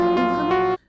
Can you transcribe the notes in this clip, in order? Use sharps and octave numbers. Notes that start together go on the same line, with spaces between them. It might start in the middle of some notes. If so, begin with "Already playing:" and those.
Already playing: A#1 A#2 F#3 F4
F4
F#4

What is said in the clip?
Donc vraiment,